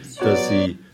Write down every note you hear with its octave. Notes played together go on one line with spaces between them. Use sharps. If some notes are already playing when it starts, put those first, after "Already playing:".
F#3 B3 F#4 C#5 D5